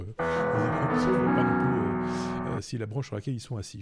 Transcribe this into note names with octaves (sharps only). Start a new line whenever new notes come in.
E2 B4
E1
D#3
E2
B3 A4
B4
F#3
B4
B1 C#4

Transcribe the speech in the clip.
Euh, il ne faut pas non plus euh, euh, si la branche sur laquelle ils sont assis.